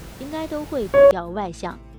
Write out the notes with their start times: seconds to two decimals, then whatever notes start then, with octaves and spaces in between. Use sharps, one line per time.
0.94 C#5